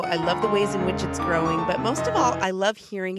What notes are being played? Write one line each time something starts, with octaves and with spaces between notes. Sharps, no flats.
F3 F#5
A#5
D2
B5
G#3 C6
C#3
E1
C#3
D#2 D6
D6
D#2
C#6
A3 A5
C3
F2 D#5
E3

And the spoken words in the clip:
I love the ways in which it's growing, but most of all, I love hearing